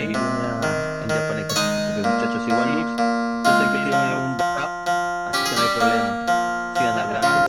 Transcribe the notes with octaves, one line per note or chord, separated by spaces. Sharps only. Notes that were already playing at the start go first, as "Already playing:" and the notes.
Already playing: G#3
C3
D#3
D#3
C#5
G#3 D#4 D#5
A#2
A#2
A#2
G#3 F4
F3
F3
F3
C#4 G4
G#4
G3 G4
A#3
F3
F3
C#3 F4